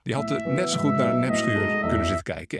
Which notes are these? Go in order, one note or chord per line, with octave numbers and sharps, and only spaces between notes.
A2 E5
E3 B3 F#4
G#2 E5
F#3 B3 D#4
A2 D#5
G#3 D#4 F#4 A4
E2 E5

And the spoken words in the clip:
Je had net zo goed naar een nepschuur kunnen zitten kijken.